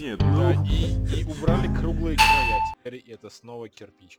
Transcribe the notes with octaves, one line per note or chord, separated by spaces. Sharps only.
G2 D3
G#1 F2
D#1 C3 G#3
A5